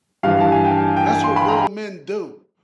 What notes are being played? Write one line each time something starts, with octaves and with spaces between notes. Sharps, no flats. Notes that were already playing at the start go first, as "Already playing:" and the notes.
G2 E3 F5
A5
G#5
G5
G5
G#5
C6
B5
A#5